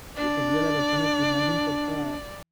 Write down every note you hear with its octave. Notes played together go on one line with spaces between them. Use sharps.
D4 D5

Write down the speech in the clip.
eh, perdió a la persona que más le importaba,